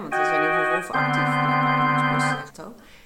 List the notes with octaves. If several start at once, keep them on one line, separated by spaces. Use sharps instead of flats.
F#4 D#5 G5 G#5
D3 B3 C4 C6 G6